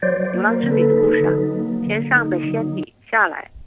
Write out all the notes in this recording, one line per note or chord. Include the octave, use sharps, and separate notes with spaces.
F#3 C5 D5
C5 D5
A#3
A#4 C5
D3
A4 B4
D#4
F#3
A#3
D3
D#4
F#3